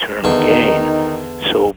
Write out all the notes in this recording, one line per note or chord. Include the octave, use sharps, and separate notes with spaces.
E2 D3 D#3 D#4 C#6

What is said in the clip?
term gain. So